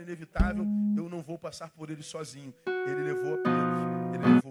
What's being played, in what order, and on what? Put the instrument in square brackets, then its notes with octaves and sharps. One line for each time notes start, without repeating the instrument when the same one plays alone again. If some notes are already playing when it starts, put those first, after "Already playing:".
[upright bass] G#3
[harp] F#4
B2 F3 B3 D#4
G#2 B2 F#3 B3